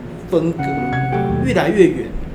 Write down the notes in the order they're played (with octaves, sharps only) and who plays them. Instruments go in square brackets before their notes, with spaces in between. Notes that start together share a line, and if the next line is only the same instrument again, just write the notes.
[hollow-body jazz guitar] C#3 [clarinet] F#5
[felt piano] B3 F#4
[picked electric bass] C3 [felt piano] G#6
[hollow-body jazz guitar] F#3 G4 [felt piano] A3
[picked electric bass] D#2 B2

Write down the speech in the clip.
分隔越来越远。